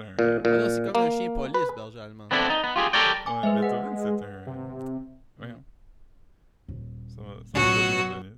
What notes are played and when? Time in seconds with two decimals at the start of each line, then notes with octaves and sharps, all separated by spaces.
0.19 A#2
0.45 A#2
0.95 A#3
1.54 B4
2.31 B3 C4 D4 E4 G4 A4
2.50 D#4
2.64 B3
2.76 F4 G4 G#4
2.93 G4 A4 A#4 C#5 D5 G5
3.26 G#5 D6
3.43 G#3 B4 C5 E5
3.62 B4 F#5
4.46 C3
6.68 D#1
7.54 A1 B2 F#3 F4 F#4